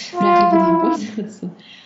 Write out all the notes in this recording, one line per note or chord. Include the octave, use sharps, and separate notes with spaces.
F4
E4